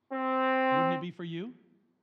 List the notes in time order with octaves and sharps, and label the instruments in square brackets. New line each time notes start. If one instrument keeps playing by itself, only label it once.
[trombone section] C4